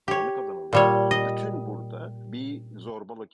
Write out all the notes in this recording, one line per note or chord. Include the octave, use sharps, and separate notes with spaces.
G4 C#5
A#2 G3 C#5
D#5